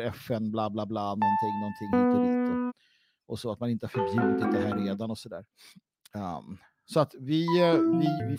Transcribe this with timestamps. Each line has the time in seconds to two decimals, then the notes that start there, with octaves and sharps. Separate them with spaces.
1.22 A5
1.93 B3
3.94 G4 B4 A5
4.18 G#3 C4 F#4 A4
4.42 G#3 A3 D#4 F4
4.54 B4
4.72 G3
7.48 B5
7.73 E4
7.93 F3
8.06 F5
8.20 A2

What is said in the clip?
FN, bla bla bla, någonting, någonting hit och dit. Och, och så att man inte har förbjudit det här redan och sådär. Um, så att vi, vi, vi